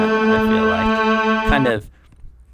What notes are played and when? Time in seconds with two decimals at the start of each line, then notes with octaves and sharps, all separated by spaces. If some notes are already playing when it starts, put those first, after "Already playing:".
Already playing: A3
0.52 A3